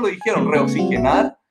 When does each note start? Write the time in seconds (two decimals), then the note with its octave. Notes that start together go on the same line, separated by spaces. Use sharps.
0.21 G#5
0.35 F3 G#3 B3
0.55 C#3 A3 B3 G#5 C#6 C#7
0.78 F#3 G3 C4 F4 F#4
0.95 A#1 F#4 E5 E6
1.12 C4 D4 G4 A5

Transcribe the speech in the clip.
lo dijeron, reoxigenar